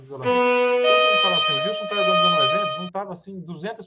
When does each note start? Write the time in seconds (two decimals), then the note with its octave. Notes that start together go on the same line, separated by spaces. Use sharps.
0.23 B3
0.84 D#5
1.90 D#5